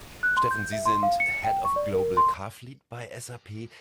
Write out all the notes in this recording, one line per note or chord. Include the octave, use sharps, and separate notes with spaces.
F#6
C6
G6
E5
C6
F5
C#7
G5
C#6
D5
A#4
C6